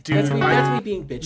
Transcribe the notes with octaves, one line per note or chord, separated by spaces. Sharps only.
C#3
C#3
F#4
C#3 G#4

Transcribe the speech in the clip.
dude, that's me. I- that's me being bitchy.